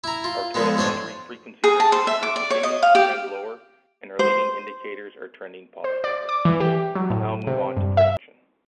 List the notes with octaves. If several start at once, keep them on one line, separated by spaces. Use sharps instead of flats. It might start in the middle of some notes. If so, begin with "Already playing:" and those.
E4 A#5
F4
D3 F3 G#3 B3
A1 D4 C5 C#5
G#4
A5
C5
E5
D6
D5
C#5
D#5
F5
G4
C5
C5
D5
D6
E3
G4
F#3
A2
C3
G2
E5